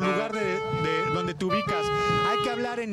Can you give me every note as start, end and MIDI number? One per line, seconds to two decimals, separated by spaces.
0.02 0.24 50
0.33 1.27 69
1.50 1.62 74
1.68 2.77 68